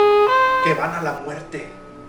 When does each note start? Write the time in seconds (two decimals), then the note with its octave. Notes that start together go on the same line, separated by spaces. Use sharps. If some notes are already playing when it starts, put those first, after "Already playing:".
Already playing: G#4
0.29 C5